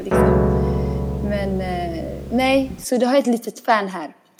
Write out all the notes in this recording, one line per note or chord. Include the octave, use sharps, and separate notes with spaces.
C#2 B2 E3 F#3 G#3 A3